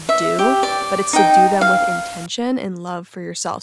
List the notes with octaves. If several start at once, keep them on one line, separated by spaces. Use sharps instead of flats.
E5
G4
D5
D#4 G5
F5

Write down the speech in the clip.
do, but it's to do them with intention and love for yourself.